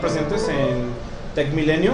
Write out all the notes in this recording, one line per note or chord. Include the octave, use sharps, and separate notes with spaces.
G2 E3 A3 D5
A4
B4
C#5
D5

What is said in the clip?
presentes en Tech Milenio,